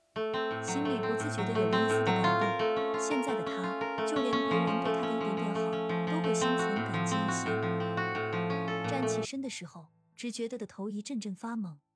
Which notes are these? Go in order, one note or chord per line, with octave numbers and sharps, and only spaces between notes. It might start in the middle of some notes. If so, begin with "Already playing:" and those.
A3
C4
A2
F#3
A3
C4
A2
F#3
A3
C4
A2
F#3
F4
A#4
A3
C#4
F4
A#4
A3
C#4
F4
A#4
A3
C#4
C#4
F3
F3
A3
C#4
F3
F3
A3
C#4
F3
F3
A3
C4
F#4
A2
F3
C4
F#4
A2
F3
C4
F#4
A2
F3
C#4
A4
A#2
A3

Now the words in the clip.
心里不自觉的有了一丝的感动。现在的他，就连别人对他的一点点好，都会心存感激一些。站起身的时候，只觉得的头一阵阵发懵，